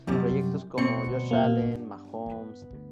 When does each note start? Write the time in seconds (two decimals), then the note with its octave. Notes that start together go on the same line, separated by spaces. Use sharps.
0.07 F#2 C3 G3
0.78 B2 C4 C#7
1.31 A#2 A#3